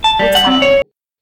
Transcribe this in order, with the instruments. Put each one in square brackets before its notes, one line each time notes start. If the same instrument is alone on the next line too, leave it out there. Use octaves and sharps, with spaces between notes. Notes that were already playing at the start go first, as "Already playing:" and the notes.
[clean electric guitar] A5
G3
F#5
C4
C#5